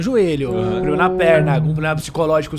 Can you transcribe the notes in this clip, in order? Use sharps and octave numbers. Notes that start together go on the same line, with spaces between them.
F#3
D#3